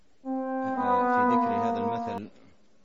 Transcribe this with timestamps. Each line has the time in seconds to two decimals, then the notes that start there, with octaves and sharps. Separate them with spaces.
0.26 C4
0.76 B3
1.28 A#3
1.80 A#3